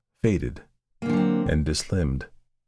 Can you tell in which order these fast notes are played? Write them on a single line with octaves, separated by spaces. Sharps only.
A#3 D3 F3 F#3 C4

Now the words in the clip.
faded and dislimned.